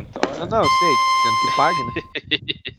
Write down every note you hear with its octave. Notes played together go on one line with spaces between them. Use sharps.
C6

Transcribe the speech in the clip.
Então, Não, não, eu sei, sendo que pague, né?